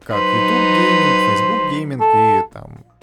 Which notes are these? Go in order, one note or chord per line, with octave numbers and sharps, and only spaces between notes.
F#3 D#4 B4 C5
A4